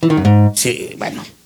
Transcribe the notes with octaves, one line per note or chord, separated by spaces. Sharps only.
E3
D#3
F#2
G#2